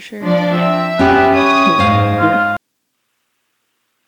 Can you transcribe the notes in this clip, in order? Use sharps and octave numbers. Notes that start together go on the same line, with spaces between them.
F3 D4 D5
C4 E5
B3 C#4 G4
C#5 D#6
G#2 C5 F5
F4